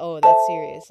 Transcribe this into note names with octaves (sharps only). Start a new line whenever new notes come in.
A4 C5 E5 A5